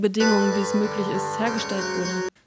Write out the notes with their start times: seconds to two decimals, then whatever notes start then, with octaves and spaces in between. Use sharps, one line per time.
0.20 G2 A4 B4
0.52 G2
0.84 D3
1.14 G2
1.46 C#3 C5
1.58 C#5
1.69 C5
1.78 F#3 C#5
1.94 C5
2.05 F#3 C#5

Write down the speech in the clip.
Bedingungen, wie es möglich ist, hergestellt wurde?